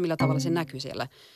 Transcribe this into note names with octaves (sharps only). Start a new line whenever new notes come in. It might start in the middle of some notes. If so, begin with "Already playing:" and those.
C#3 C4 C#7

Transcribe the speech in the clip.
millä tavalla se näkyy siellä,